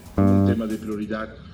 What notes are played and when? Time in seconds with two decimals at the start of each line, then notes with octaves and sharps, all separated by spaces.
0.18 G2